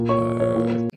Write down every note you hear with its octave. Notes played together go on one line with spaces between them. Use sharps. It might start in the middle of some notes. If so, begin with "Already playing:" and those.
Already playing: A#2
C#5 C#6
C#5
A#2